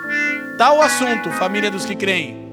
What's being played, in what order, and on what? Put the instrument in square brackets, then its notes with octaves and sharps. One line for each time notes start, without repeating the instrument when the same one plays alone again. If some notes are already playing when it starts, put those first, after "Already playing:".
Already playing: [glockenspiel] C#6 F6 A6
[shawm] D4
[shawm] C#4 [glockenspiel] G#5 C#6 F#6 B6
[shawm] D4
D#4
D4